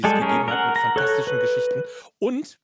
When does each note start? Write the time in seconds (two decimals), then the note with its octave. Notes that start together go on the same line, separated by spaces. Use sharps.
0.04 G3 G#3 G#4 A4
0.22 C#4 G#4 A#4
0.48 A#4 F#5
0.76 A#5
0.96 A4 C#5 F#6
1.27 B4